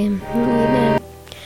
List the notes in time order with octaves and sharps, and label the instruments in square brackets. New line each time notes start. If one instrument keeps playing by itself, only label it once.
[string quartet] C#3 G#3 D#4 G4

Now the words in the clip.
הנה,